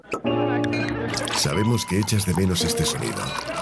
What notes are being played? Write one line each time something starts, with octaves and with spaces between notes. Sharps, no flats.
A#2 D4 G#4 C#5 D#7 F7
B5 C7 F#7
A#3 C7